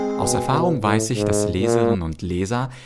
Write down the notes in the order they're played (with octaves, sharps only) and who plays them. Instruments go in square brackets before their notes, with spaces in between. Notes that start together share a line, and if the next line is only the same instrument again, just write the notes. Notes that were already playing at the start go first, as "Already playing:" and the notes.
Already playing: [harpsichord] G#3 C4
[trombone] B2
B2
A2
G#2
A#2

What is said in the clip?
Aus Erfahrung weiß ich, dass Leserinnen und Leser,